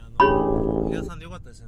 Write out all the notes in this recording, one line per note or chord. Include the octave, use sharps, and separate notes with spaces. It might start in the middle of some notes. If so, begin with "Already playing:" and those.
A1 D4 G4 G#4 C#5 B5